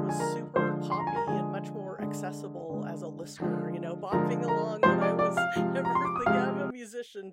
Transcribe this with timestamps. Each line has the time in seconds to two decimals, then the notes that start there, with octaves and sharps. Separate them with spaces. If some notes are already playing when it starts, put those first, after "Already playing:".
Already playing: D3 F3 G#3
0.09 G#5
0.20 A#4 A#5
0.56 D3 F3 G#3 C5 C6
0.92 C6
1.00 A#5
1.07 G#5
1.15 A#4 A#5
1.27 D3 F3 G#3 G#4 G#5
1.99 D3 G#3
2.70 D3 G#3
3.41 D3 F3 G#3
4.12 D3 F3 G#3 A#4 A#5
4.48 A#4 A#5
4.83 C3 F3 G#3 C5 C6
5.01 D5 D6
5.19 D5 D6
5.37 F5 F6
5.55 C3 F3 G#3
5.85 A#5
5.95 C6
6.05 D6
6.16 D#6
6.26 C3 F3 G#3 F5 F6